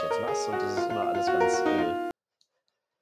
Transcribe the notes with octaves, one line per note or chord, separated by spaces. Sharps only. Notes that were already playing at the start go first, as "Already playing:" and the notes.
Already playing: C#5 D#5
A#4
G#4
F#4
F4
F4
F4
F4
F#4
A#4
F#4
D#4
F4